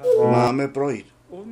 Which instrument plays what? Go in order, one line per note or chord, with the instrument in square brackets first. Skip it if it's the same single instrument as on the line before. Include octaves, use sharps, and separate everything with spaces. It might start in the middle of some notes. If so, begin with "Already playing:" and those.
[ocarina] B4
[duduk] B2 [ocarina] A4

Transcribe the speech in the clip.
máme projít.